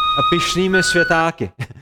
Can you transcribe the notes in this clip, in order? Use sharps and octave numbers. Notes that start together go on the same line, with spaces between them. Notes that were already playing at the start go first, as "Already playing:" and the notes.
Already playing: D#6
F#6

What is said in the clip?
pyšnými světáky,